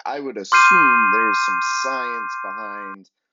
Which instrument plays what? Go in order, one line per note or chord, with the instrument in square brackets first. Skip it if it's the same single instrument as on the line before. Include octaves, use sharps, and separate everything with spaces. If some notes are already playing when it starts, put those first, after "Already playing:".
[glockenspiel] C6 D6 F6 G6 C7 D#7